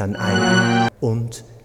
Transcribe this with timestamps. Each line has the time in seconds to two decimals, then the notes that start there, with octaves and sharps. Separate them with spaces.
0.12 A#2 F#3 F#6
0.55 A#2 G5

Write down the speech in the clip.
dann ein und